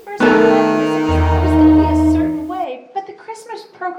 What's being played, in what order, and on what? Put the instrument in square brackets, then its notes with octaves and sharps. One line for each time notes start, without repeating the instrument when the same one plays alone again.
[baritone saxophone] D#3 [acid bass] A3 [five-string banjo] B3 A4 A#4
[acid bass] E2 [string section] D#4